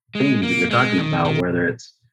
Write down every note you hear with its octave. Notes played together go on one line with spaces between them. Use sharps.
G#3
A#3
G#3
D#3
D#3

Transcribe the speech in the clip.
things that you're talking about whether it's